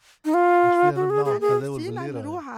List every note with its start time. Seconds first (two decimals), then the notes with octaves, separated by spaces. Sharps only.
0.25 D#4
0.34 F4
0.96 F#4
1.10 G#4
1.25 G#4
1.41 G#4